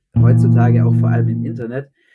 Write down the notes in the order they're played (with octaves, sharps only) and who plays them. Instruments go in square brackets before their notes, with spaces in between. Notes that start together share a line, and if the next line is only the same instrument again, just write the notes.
[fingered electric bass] A#2 E3